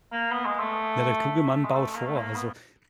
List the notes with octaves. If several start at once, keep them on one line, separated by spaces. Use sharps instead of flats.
A#3
B3
G#3
A3
A3
G#3
A3
A#3
A3
A#3
B3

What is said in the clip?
Ja, der kluge Mann baut vor. Also